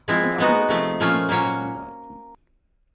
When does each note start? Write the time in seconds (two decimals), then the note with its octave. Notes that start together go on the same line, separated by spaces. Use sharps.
0.08 F3 G#3 C4 E4
0.38 G#3 B3 D#4 F#4
0.69 C3 F3 A3
1.00 A#2 F3 A3 C#4 F4
1.29 A#2 F#3 A#3 C#4